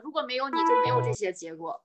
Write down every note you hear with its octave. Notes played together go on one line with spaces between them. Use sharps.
E4 A5 B5
B4
B2